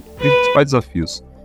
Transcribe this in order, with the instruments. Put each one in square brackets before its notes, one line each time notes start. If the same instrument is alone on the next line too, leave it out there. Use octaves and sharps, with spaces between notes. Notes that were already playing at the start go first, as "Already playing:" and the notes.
[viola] B4